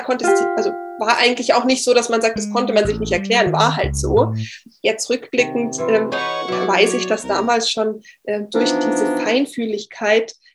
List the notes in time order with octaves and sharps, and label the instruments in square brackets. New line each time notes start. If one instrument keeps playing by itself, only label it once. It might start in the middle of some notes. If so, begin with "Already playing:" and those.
[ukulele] F4 G4
[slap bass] G#3
A1
G3
D#3
C#2
A2
[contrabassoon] C3 [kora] D#3
[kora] E3 E4 F4
[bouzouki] D#4 B4 C#5 [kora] G#4 [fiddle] F#5 C#6
[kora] B2 [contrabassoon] F#3 [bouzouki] E4 D5
[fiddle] C#5
[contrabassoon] C2 [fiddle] A#4
[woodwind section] E3 F3 B3 D4 D#4